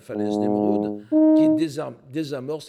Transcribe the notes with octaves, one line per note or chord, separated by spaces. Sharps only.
G#2
D#4